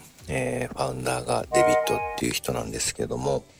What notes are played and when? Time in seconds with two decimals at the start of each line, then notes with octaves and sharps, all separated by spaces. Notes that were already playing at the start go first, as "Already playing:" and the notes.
1.52 A#4 D#5 F#5 C6
1.83 G#5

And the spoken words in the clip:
えーファウンダーがデビットっていう人なんですけども、